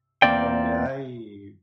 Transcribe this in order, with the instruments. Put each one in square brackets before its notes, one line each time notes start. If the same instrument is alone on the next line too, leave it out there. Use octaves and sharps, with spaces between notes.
[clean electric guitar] E2 D3 A#3 C4 D5 G5